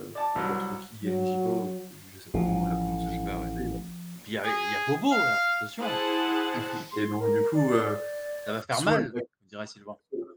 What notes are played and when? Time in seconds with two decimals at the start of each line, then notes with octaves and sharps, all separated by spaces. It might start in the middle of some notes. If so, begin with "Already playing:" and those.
0.15 D5 A5
0.36 C2 F#3
1.01 F#3
2.34 A1 F3
4.44 G#4
5.12 F5
5.79 E4 G#4 C5 F#5 A5
6.91 C6
7.20 A#4
7.54 D5
7.82 D5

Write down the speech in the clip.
ou votre rookie Njibo, je ne sais pas comment la prononciation. Et puis il y, a Bobo là, attention. Et donc du coup, ça va faire mal, dirait Sylvain